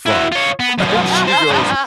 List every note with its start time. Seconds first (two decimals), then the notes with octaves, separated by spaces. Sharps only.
0.06 E4 F#4
0.32 F4 C#5
0.60 B3
0.78 F#2 B2
1.27 C5
1.50 G2 F3